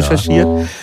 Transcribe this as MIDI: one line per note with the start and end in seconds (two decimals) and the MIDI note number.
0.19 0.63 40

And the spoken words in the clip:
recherchiert?